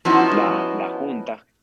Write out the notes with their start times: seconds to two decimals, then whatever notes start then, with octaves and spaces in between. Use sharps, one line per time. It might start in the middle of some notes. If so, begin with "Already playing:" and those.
0.05 F3 B3 C#4 D#4 E4 F#4